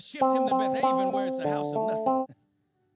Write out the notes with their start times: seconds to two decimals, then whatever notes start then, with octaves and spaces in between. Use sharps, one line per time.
0.21 C4
0.51 C4
0.83 C4
1.13 C4
1.45 D3
1.75 A3
2.06 C4